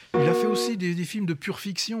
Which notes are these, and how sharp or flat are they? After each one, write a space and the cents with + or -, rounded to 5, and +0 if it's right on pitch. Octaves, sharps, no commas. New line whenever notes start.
A#3 +30 F#4 -20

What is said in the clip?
Il a fait aussi des, des films de pure fiction.